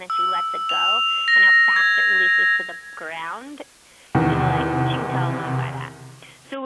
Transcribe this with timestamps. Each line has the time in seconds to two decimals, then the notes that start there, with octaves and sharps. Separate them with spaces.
0.10 E6
0.69 F7
1.28 A#6
1.76 G#6
4.15 E2 C3 D#3